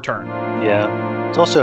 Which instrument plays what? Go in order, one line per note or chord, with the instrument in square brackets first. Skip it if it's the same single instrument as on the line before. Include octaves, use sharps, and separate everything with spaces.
[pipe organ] A2 F3 A#3 D4 F4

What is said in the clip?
turn. yeah. It's also